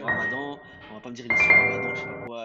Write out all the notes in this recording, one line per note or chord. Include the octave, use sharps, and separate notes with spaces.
A#6
C7
D7
C7